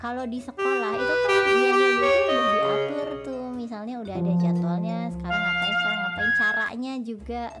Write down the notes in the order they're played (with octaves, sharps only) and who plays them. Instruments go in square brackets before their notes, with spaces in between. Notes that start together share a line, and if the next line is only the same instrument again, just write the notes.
[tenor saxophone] G4
B4
G4
G4
G4
C#5
D#5
C#3
[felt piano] F3
[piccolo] F5
G#6